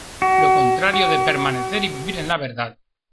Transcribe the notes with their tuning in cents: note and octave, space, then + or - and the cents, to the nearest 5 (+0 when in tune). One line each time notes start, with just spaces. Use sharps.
F#4 +35
F#4 +45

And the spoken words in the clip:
lo contrario de permanecer y vivir en la verdad,